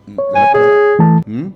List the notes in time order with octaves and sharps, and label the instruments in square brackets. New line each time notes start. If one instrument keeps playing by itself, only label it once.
[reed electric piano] C#5
[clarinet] G#5
G#4
[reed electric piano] E3 A3 A5